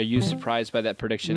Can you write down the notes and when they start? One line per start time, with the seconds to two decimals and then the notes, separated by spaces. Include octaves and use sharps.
0.16 A#2
0.21 G3
0.27 E3
0.32 C4